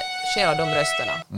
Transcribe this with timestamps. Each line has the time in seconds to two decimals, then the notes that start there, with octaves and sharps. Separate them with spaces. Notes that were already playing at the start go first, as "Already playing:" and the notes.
Already playing: F#5
0.66 E5